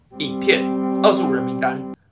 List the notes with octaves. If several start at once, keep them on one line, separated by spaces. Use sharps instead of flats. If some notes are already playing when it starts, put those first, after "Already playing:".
G3 C4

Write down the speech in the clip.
影片、二十五人名单